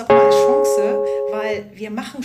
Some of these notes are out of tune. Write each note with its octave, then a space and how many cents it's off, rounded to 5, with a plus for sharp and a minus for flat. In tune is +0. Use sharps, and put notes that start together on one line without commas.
G#4 +0 C#5 -20